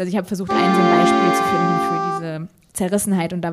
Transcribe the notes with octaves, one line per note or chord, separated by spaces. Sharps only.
A3 C#4 F4 G4